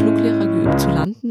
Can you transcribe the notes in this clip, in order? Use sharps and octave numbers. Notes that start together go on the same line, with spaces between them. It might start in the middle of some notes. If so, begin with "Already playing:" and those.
Already playing: A2 G#3 C#4
C#2 C#3 G#3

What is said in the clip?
Fluglehrer geübt zu landen.